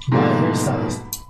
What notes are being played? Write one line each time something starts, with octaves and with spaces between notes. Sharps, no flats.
G#2 B2 F3 G3 A3 A#3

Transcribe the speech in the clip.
My hairstylist,